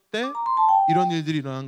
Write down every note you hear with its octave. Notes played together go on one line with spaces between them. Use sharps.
D6
A#5
C6
A5
G5